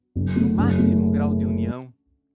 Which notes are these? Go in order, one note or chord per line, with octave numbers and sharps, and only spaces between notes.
F#1
A3
F#1
A3